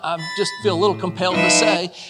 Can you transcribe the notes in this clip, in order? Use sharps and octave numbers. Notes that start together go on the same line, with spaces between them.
B5 A6
A2
F3 D#4 B4 D#5 E5